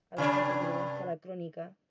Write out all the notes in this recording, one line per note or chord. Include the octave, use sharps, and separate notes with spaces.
G2 C3 D4